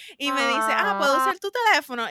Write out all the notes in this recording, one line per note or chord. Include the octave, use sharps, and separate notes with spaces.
C4
A#3
A3
G3
C#4
C4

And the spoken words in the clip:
y me dice, ah, ¿puedo usar tu teléfono?